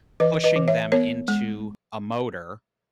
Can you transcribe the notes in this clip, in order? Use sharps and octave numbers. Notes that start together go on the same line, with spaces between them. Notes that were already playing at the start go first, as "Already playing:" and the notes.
E3 B4 D#5
B4 D#5
E3
C#5 E5
B3 A#4 C#5
G#3